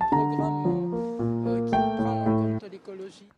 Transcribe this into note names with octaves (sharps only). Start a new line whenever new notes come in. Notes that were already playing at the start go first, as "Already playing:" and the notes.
A5
D3 A#5
D3
F3
A#3
A#2
A#3
A3 G5
A2
A2